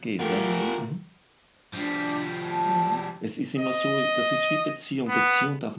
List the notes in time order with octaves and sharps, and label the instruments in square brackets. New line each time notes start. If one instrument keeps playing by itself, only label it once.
[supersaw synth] E2 A3 [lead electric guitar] F4 G4 [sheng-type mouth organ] A#4
[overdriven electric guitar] F3 G3 [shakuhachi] D4
[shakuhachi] A5
[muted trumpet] D#5
B3